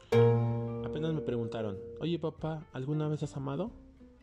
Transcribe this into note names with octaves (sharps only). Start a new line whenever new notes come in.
A#2 A#4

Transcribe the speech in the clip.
Apenas me preguntaron, oye papá, ¿alguna vez has amado?